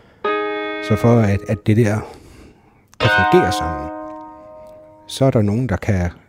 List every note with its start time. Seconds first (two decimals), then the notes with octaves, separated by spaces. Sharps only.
0.24 D#4 G#4
3.00 D#4 C5 F#5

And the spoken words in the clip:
Så for at, at det der kan fungere sammen, så er der nogen, der kan